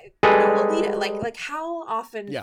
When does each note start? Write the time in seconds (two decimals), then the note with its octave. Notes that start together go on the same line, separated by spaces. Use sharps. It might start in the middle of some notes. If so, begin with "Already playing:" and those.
0.23 G3 G#3 G#4 A4 B4